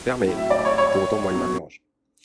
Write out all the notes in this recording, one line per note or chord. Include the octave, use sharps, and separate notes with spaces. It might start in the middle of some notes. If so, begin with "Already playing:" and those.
A2 F#3
E5
D5
C#5
C#5
B2 F#3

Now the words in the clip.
faire, mais pour autant, moi, elle m'interroge.